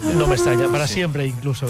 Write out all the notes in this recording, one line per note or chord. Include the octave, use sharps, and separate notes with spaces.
D#4
F4
F#4
F4